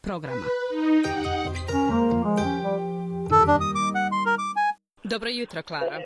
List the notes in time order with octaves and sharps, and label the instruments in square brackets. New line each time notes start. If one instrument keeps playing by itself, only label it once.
[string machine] B4
D#4
F#5
[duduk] C#4
A#3
G#3
C#4
G3
[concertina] A4
D4
D#6
D6
F#5
C6
A#4
D6
G#5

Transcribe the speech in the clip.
programa. Dobro jutro, Klara.